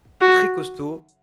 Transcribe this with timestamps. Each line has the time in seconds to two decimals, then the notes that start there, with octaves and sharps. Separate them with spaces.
0.21 F#4